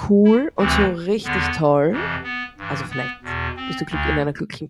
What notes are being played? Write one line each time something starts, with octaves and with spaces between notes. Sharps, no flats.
E4
D2 C3 E3 C4
E2 D3 B3
F2 C3 E3
B3
G2 E3
B3
E2 B2
C4
D2 D3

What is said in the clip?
cool und so richtig toll. Also vielleicht bist du in einer glücklichen